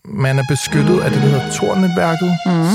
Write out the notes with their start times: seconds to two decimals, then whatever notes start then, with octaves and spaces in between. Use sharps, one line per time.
0.20 G#5
0.65 D#2 D#3 G#3
1.10 F#5
1.99 F5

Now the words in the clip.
Man er beskyttet af det, der hedder Tor-netværket, mm.